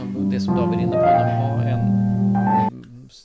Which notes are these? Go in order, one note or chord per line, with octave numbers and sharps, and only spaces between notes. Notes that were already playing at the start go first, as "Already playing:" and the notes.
Already playing: G2
G2
F3
F3
D#5
F5
A#2 G5
A#2
G3
G3
G5
A2 A5